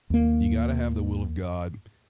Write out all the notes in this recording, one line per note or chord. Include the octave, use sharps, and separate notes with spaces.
D#2 A#3